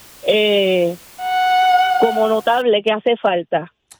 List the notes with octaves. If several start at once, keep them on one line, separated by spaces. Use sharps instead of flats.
F#5